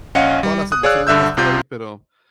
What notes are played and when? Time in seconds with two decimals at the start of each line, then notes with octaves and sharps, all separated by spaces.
0.15 A#1 C#4 D#5 F5 F#5 C#7
0.43 G3
0.72 D#6 F#6
0.83 G#4 C#5 D5 F5 E6 F#6
1.07 G2 D3 E5 E6 G6
1.37 C2 C3 F4 G6